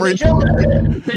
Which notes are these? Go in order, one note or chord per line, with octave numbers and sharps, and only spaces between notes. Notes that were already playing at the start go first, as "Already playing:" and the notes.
G1 D#2 A2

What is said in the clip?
reason the joke, the